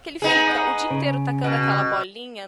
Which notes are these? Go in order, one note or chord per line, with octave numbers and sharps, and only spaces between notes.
B3 D#4 G#4
D#5 F#5
C#3
B2